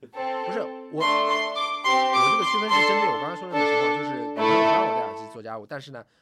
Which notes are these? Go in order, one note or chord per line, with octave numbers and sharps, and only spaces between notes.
C4 A4
A3 D4 A4 C6
C6
D6
C4 G4 C6
D6
C6
D4 A4 C6
D4 A4
A3 E4 A4